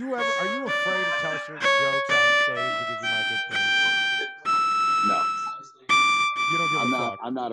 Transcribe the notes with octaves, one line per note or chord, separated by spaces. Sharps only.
C#5
D5
C#5
D5
E5
G5
G5
E6
D6
D6